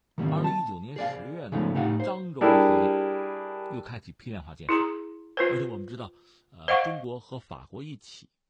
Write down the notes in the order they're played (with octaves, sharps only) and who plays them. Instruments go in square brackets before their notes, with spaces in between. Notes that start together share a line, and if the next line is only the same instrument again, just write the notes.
[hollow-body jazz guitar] D#3 G3 A#3 C4
A5
G#4 D5 F5
C#3 F3 G#3 A3 B3 D#4
A2 D#4 G4 F5 F#5
C5
[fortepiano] G3 D4 E4 G4 G#4 A#4
[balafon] E4 G#4 A#5
F4 B4 C5
C5 D#5 F5 F#5 C#6